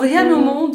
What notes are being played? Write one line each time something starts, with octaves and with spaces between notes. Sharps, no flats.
B3 D#4
B3 D#4